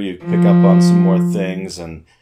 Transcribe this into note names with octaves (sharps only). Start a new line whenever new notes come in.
F3